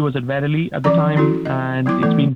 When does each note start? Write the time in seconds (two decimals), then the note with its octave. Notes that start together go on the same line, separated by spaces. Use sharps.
0.84 E3 F3 C#4 D5 A#5
1.16 C#4 E4 F#4 A4
1.45 D#5
1.86 F#3 B3 E4 D6
2.03 E3 A3 A4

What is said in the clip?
was at Verily at the time, and it's been